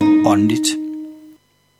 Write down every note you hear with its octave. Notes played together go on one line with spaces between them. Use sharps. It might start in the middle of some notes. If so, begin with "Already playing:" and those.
D#4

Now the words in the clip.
åndeligt.